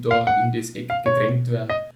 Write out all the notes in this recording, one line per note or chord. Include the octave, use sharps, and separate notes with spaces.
F5
F#5
F5
C#5
D#5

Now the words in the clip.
da in das Eck gedrängt werden.